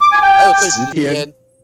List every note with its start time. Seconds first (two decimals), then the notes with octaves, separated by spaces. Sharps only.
0.01 D6
0.12 G#5
0.23 G5